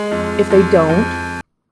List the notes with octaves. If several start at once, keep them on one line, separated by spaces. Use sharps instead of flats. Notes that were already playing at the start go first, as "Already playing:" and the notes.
Already playing: G#3
F2
F2
F2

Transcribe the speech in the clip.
If they don't,